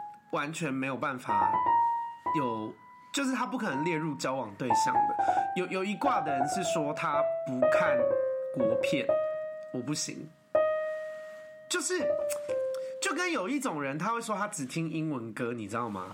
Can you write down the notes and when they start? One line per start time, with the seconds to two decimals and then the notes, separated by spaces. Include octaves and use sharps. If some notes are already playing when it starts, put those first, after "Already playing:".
Already playing: G#5
1.29 A#5
1.41 A5
1.53 B5
1.66 A#5
2.26 B5
3.72 A#5
4.70 A5
4.95 G#5
5.19 G5
5.28 F#5
5.37 G5
6.06 F#5
6.16 G5
6.28 F5
6.40 F#5
6.52 F5
6.64 E5
7.14 E5
7.62 D#5
7.74 D#5
7.86 D5
7.99 C#5
8.10 C5
8.60 C#5
8.70 C5
8.81 C#5
9.09 D#5
10.55 D#5
12.00 D5
12.10 D#5
12.19 D5
12.49 C5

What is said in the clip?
完全没有办法有，就是他不可能列入交往对象的。有有一卦的人是说他不看国片。我不行，就是就跟有一种人，他会说他只听英文歌，你知道吗？